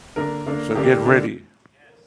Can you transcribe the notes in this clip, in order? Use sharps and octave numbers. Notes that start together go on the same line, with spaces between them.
D3 A#3 D4 A#4
D3 A#3 D4
D3 A#3 D4 G4
D3 A#3 D4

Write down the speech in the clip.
So get ready.